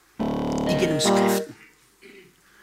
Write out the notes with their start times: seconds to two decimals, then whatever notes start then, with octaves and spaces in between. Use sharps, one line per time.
0.19 D1 A3
0.67 A#4 D#5
1.05 A#2 G3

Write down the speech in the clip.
igennem skriften.